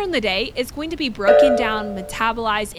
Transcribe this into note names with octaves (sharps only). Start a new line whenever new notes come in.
A4 B4 C5 D5 F5 F#5